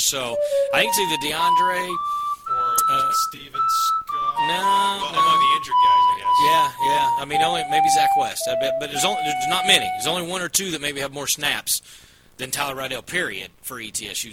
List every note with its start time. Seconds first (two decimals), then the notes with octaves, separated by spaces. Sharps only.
0.31 D5
0.49 C#5
0.67 C#5
0.84 A#5
1.38 B5
1.89 C#6
1.92 D6
2.46 E6
3.54 E6
4.09 D6
4.35 A#5
4.62 B5
5.16 C#6
5.71 B5
6.24 B5
6.78 A#5
7.33 G5
7.51 F#5
7.69 G5
8.40 E5
8.95 F#5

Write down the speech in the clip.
So I think it's either DeAndre. Or Uh, Steven Scott. no, well, no. among the injured guys, I guess. Yeah, yeah. I mean, only maybe Zach West. I bet, but there's only there's not many. There's only one or two that maybe have more snaps than Tyler Riddell. Period for ETSU.